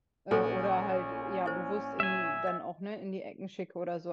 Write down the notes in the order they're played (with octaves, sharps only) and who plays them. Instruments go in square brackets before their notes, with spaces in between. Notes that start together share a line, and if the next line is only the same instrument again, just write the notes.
[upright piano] A#1 [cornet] C#4 [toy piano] F4 A4 C5
[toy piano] E4 C5
[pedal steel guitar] E5 G#5
[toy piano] D#5